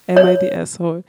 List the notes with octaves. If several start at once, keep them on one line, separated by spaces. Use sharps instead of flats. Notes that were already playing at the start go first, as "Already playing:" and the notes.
C#5